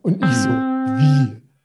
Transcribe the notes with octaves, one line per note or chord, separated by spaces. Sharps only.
C4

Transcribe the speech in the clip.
Und ich hm. so, wie?